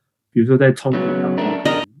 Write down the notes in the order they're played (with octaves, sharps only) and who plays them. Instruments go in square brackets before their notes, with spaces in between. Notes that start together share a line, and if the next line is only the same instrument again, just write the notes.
[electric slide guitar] C#3 F#3 B3
A3 D4 A#4
[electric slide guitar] D4 A#4 [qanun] D#5